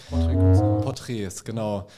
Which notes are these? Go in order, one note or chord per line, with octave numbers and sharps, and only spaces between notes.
E2
F#2
G#2